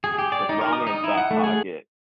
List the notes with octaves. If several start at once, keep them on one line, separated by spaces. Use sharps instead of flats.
G#4
G4
D5
D#4
A#4
D#6
D#4
E4
F#5
A3
G#4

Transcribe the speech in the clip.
with Rahm in his back pocket